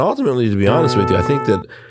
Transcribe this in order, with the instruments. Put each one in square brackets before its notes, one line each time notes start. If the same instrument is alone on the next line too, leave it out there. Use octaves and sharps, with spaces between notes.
[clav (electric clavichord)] B2 [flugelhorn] A4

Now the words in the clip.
ultimately, to be honest with you, I think that